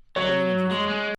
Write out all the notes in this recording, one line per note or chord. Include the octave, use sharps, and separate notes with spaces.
F#3 C#5
G#3
G#3